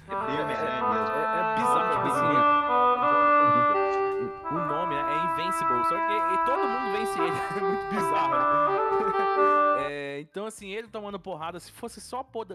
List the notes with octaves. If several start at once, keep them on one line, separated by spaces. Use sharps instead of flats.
G3
A3
B3
A3
B3
A3
G3
B3
D4
D4
D4
B3
B3
D4
G4
E4
D4
E4
G4
E4
G4
G4
E4
D4
G4
A4
G4
A4
G4
D4